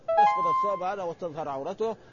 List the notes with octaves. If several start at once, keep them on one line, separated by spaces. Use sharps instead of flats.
E5
G#5
C6